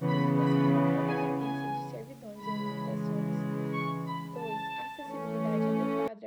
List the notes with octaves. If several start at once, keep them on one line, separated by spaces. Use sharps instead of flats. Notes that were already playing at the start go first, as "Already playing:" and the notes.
Already playing: C#3 E3 B3
B5
B5
G#5
G#5
C#3 E3 G#3 B5
C#6
B5
A5
E3 A3 C#4